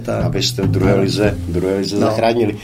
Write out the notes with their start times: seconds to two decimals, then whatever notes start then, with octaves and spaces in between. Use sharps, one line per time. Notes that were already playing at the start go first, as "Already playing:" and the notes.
0.20 B2
0.63 G#1
0.83 B2
1.26 F2